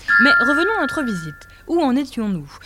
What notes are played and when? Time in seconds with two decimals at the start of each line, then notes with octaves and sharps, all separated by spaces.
0.08 F6 G#6 A6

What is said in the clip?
Mais revenons à notre visite. Où en étions-nous?